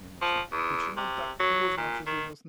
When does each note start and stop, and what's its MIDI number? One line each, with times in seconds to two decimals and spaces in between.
0.22 0.40 53
0.52 0.90 40
0.97 1.31 48
1.40 1.75 54
1.77 1.98 46
2.07 2.25 51